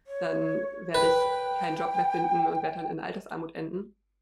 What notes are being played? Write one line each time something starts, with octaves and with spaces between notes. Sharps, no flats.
C#5
B4 G5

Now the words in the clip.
dann werde ich keinen Job mehr finden und werde dann in Altersarmut enden.